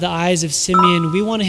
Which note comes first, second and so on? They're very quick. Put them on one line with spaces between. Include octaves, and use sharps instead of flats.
E6 B5 D#6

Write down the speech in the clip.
the eyes of Simeon, we want to